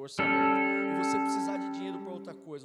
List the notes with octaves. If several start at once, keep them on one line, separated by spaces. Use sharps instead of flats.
G3 C#4 A4